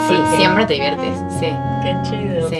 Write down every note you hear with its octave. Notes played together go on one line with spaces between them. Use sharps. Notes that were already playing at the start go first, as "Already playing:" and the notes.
Already playing: A#2 D#4
F1
D#3
F3 C#4
C4
F#2
C#4
C3
F1
F#3
C#3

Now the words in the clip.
Sí, Porque- siempre te diviertes, sí. Qué chido. Sí.